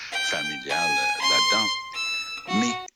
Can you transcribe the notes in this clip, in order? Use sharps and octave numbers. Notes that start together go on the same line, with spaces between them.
G5
G#5
C6
E6
F#4